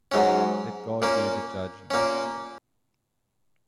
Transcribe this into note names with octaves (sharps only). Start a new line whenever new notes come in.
G#2 F#3 C#4
A#2 A#3 C#4
A#2 A#3 C#4